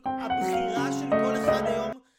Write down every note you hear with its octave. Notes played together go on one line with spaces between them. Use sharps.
C4 G5
F#5
F#3
F5
C#3
A3 D#5
D5
C#2 D#5
E5